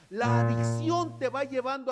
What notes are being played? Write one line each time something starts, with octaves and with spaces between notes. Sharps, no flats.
A#2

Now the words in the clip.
la adicción te va llevando